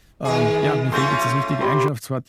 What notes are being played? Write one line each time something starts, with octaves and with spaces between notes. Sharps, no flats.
D#3 G#4
A3 C#4 F4 C6 G6 A#6
G4 B5 C6